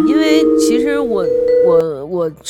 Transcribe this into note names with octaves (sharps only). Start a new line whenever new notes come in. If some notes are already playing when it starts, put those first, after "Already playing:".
Already playing: D#4 E4
G#4
A#4
B4
B4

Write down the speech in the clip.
因为其实我我我